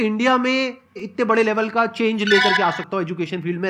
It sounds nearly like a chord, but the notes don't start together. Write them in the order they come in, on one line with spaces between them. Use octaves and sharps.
F#6 A6 B5 F#5 G#6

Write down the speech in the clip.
इंडिया में इतने बड़े लेवल का चेंज लेकर के आ सकता हूँ एजुकेशन फ़ील्ड में